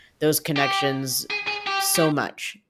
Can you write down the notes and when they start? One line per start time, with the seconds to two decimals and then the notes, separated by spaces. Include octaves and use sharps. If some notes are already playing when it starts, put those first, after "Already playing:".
0.56 G4
1.30 G#4
1.47 G#4
1.67 G4
1.95 G4